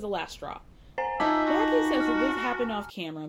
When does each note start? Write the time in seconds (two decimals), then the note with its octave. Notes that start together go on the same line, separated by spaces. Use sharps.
0.98 C5 G#5 A#5 C7
1.20 D#4 F4 D#5 E5 A5 D6 B6
1.45 F#4
2.00 F6